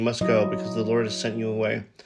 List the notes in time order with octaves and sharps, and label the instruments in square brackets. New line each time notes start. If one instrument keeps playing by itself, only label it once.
[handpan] F#3 E4 D#5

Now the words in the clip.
must go, because the Lord has sent you away.